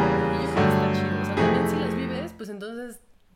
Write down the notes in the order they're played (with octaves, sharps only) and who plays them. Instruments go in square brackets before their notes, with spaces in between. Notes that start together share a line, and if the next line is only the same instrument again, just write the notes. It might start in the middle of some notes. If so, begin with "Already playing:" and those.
Already playing: [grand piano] E2 C#3 E3 G3 A#3 G#4
G2 D3 F#3 A3
F2 C3 E3 A3 G#4